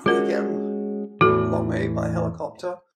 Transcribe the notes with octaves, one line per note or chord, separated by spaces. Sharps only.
G#3 C#4 F4 F#4 A#4
E2 A2 E3 F#4 A4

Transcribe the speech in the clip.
again, long way by helicopter